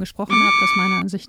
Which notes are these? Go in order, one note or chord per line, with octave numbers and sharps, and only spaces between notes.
D6 C#7